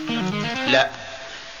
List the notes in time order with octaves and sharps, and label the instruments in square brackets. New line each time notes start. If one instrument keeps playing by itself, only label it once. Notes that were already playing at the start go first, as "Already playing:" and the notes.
Already playing: [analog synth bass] D#3
[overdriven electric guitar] A#3
F#3
G#3
A#3
C4
C#4